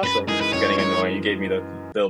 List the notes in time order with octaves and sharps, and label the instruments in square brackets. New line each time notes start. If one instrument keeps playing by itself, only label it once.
[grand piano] F#2 [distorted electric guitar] B4
[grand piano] E3 G#3 D#4 A#4 [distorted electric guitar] G#4
[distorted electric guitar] B4
[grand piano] F#2 [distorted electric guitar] C#5
[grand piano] E3 G#3 D#4 A#4 [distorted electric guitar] C#5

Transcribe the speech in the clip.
awesome. to get It's getting annoying. You gave me the little